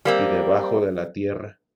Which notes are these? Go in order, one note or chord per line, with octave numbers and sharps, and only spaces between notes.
G3 A#3 C4